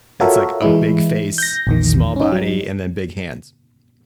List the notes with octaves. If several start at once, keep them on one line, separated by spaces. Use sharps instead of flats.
F4 F#4 A4 A#4 C#5 E5
E3 G#3 E4
G6 A#6
A#1 E2 D#3
C#4 D#4
F#3